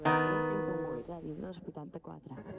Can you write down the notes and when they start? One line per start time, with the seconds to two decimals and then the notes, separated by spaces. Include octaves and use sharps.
0.05 D#3 B3